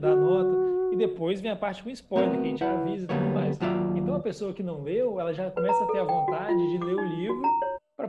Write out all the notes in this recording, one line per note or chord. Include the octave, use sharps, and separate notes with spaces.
F#4
A3 B3 C4 F#4 A#4
E4 B4 F#5
D3 F#3 G3 A#3 B3 C#5
D#2 F#3 F4 D5 E5
B4
A#5
A4
G5
F#4
F4
D6
D#4
F#4
A#5
C#5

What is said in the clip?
dá a nota, e depois vem a parte com spoiler, que a gente avisa e tudo mais. Então a pessoa que não leu, ela já começa a ter a vontade de ler o livro para